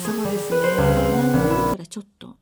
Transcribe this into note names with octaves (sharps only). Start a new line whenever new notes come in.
G#4
G3
B4
C5
C#2
C4
F#5
A#1
E4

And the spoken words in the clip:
そうですね。何でもいいからちょっと。